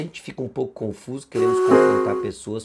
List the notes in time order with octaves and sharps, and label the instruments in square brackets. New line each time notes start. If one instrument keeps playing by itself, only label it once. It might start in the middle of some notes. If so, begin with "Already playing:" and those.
[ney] F#4
[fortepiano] C4 G#4 A#4